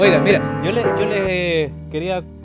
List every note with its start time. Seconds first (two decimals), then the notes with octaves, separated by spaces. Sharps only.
0.02 E2 D3 A3 C4
0.84 G2 E3 G3